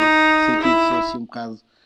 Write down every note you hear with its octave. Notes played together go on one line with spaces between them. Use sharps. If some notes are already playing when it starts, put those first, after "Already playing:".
Already playing: D#4
E4